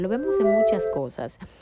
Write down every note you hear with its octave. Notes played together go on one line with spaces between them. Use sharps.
C5
G4
E5
A4
C5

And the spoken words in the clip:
Lo vemos en muchas cosas.